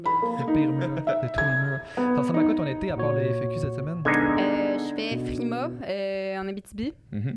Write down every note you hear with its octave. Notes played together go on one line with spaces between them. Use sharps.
B5
A#3
D#4
E5
G#6
B3
D#4
A#2 F#4 C#5
D3 G#3 B3 D#4 G#4 G#6
B2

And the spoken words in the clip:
mur. Le pire mur de tous les murs. Ça ressemble à quoi ton été à part le FAQ cette semaine? Euh, je fais Frima euh, en Abitibi Mhm.